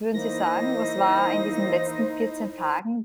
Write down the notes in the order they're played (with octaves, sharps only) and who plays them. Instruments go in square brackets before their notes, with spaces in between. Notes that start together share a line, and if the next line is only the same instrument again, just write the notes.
[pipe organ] E3 A#3 A#6 [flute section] D#4 E4 C5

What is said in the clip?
würden Sie sagen? Was war in diesen letzten 14 Tagen